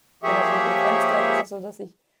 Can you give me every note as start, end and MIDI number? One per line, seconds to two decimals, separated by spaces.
0.23 1.41 53
0.23 1.41 58
0.23 1.41 67
0.23 1.41 68
0.23 1.41 73
0.23 1.41 76